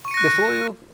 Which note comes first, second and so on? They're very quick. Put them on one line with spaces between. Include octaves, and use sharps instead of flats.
C#6 D#7 C#7 A#6 F#6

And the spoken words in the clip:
でそういう